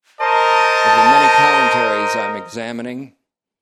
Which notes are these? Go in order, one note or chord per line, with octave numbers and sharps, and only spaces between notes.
A#4 C5 D#5 A5